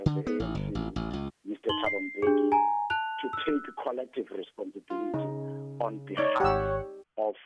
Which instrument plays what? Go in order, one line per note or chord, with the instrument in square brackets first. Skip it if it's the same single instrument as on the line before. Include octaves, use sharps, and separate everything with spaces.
[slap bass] D3
B3
A1
G1
A1
A1
C#2
[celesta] D#4 C6 F#7 G7
C7
D4 G4 G#4
G#5 A#5
A5 F#6 F7
E6 F#6
[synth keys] F4
[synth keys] C#3 [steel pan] D#4
[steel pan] D#4 D5 D6 [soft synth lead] C#5
[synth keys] G#1 F#5 [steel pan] G4 E6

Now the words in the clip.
of the ANC, Mr. Thabo Mbeki, to take collective responsibility on behalf of,